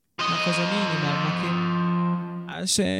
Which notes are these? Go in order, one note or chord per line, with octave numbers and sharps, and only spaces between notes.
F3 D#5